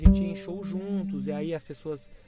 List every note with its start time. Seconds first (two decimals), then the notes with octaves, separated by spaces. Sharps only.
0.05 G3